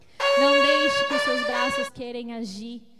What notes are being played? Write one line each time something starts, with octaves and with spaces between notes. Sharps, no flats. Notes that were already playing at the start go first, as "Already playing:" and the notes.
C#5
D5
C#5